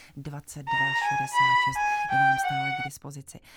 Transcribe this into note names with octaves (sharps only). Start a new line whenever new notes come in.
A#5
G#5
B5
G#5
G5
F#5